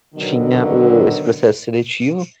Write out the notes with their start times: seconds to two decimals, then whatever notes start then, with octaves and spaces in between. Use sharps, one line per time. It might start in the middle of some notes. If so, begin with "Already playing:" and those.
0.15 B2 D3 D#3 F#3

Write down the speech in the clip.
tinha o, esse processo seletivo,